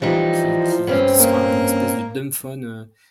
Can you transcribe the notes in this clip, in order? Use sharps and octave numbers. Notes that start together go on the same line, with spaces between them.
E3 F3 G3 D#4
G2 C4 C#4
A#3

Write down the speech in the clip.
qui, qui, qui sera une espèce de dumbphone euh,